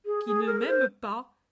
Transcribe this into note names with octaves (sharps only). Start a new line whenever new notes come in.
G#4
G#4
A#4
A#4
C5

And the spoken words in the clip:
qui ne m'aime pas,